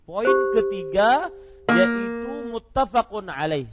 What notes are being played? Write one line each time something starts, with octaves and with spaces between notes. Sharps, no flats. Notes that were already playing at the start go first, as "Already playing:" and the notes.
G4 C5
A#3